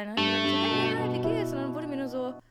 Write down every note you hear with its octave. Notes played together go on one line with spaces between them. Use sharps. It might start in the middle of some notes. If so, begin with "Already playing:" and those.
G2 A3
G2
B2
B2
E4